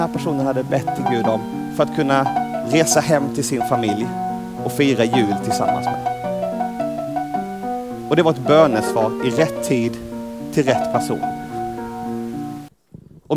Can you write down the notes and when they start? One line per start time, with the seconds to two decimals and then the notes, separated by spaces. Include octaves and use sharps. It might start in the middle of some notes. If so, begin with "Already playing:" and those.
Already playing: A#3 F#5
0.14 C#3
0.42 C#3
0.70 E3
0.87 F#5
0.97 G3
1.06 G5
1.24 A#3 G5
1.52 D3
1.81 A#3
2.09 D3
2.26 G5
2.35 A#3 F#5
2.54 E5
2.63 A#2
2.72 E5
2.91 A#3 F#5
3.19 A#2
3.46 A#2
3.60 F#5
3.74 A#2 F#5
3.88 F#5
4.02 F#3
4.29 A#3
4.57 B2
4.85 B2
5.13 G3 G5
5.31 F#5
5.41 B3
5.50 F#5
5.64 E5
5.68 B2 F#5
5.87 G5
5.96 B2
6.06 F#5
6.24 F#3 D5
6.42 E5
6.52 A#3
6.60 F#5
6.79 D3 E5
6.98 E5
7.07 D3
7.16 F#5
7.34 G3 F#5
7.63 B3
7.91 A#2
8.17 A#2
8.45 G3 E5
8.59 C#5
8.72 A#3 F#4
8.83 A#4
8.87 G4
9.01 A#3 G4
9.20 A#4
9.28 A#2 D5
9.38 C#5
9.56 A#3 D5
9.84 A#2
10.12 A#3
10.40 D3
10.67 A#3 E5
10.75 F#5
10.81 E5
10.94 D3 F#5
11.22 A#3 F#5
11.50 A#2
11.78 A#3
12.06 A#2
12.33 D3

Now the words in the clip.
här personen hade bett till Gud om för att kunna resa hem till sin familj och fira jul tillsammans med dem. Och det var ett bönesvar i rätt tid till rätt person. Och